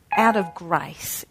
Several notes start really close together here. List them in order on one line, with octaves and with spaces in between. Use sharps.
G#5 F5 B4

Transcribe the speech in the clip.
out of grace.